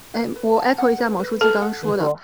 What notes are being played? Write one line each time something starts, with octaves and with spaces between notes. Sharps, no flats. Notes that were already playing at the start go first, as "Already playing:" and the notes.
B4
B4
A5
F#5
B4
B4
A4 A5
F#5
B4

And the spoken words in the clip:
哎，我 echo 一下毛书记刚刚说的，